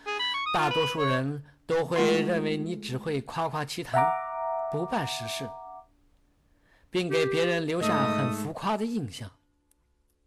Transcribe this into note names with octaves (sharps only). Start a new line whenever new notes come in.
G#4
B5
C#6
D#6
F4
B4
C#5
G#3 A3 F4 F#5 C6
E5 F#5 A#5 D6
G4
G#2 A3 D#5 D#6